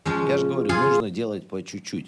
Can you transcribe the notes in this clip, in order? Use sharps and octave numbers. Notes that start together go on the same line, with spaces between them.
F3 G#3 C#4
F4 G#4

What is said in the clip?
Я же говорю, нужно делать по чуть-чуть.